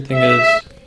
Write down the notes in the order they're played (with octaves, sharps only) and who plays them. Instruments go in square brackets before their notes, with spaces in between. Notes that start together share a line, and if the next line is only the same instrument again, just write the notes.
[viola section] E5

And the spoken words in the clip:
thing is,